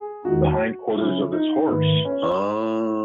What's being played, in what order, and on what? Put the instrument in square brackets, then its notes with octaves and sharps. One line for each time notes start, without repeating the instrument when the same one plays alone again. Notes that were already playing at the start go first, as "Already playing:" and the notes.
Already playing: [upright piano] G#4
[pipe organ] E2 D#3 G#3 B3 D#4 [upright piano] F#4
[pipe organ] C#3 F#3 C#4 [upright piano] E4
[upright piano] D#4
[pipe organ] G#2 D#3 A3 [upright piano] B3
[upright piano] C#4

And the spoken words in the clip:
the hindquarters of his horse. Oh.